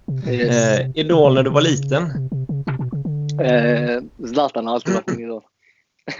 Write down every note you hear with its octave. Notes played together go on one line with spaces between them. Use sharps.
C3
A#2
C3
C#3
C3
B2
C#3
C3
C3
C#3
C3
B2
C#3
D3